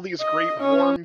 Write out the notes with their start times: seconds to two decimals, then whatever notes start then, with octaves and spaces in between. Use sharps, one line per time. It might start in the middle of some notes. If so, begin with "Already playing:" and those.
0.20 D#5
0.60 C#4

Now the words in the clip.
these great warm